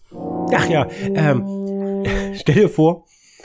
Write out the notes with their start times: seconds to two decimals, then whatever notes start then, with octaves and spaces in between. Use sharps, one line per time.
0.13 F#2 A#2 D#3 F3
0.96 G3